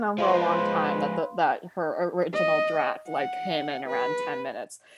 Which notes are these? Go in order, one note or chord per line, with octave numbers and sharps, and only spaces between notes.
F3 G#3 B4 C5 F5 C6
D#5
F#5
B4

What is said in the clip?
known for a long time that the that her original draft like came in around ten minutes,